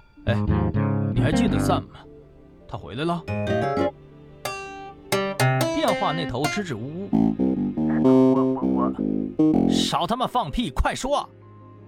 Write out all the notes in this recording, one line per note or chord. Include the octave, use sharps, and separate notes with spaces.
G#2
D#2 G#2 F3
G#2 C#3
G1 G2 A#2 C4
D2 G3 A#3 C4
G1 G2 C4
G#2 D#5
A2 G4 D#5 F5
C#3 G#4 D5 F5 E6
C#4 F4 C5 D5 G#5
G4
G3
C3
E4
C4
F4
A1
C2
G1
D#2
C3
C3
C2
G#1
D#3
F1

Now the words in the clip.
哎，你还记得 Sam 吗？他回来了。电话那头支支吾吾。哎，我我我，少他妈放屁，快说！